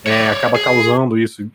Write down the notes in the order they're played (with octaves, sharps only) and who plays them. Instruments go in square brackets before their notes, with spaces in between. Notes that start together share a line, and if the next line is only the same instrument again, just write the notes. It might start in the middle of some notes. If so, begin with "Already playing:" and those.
[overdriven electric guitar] C#5 D5
G#4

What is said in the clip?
é, acaba causando isso.